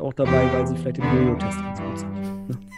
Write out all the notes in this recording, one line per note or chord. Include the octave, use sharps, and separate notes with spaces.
E2 C3 E3 G4
E2 D3 B3
G3
G2 E3
G3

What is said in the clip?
auch dabei, weil sie vielleicht im Jojo-Test ganz gut sind. Ne?